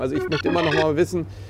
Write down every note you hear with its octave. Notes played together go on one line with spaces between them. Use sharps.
F#4
A5 C#6 F6 F#6
C#4 D#4 G#5
D#5 A5 B5 C6
F#4 G4 G#5 A5 G#6 A#6